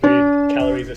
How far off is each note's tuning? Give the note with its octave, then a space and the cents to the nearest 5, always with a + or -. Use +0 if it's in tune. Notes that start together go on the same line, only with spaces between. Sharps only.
D4 -40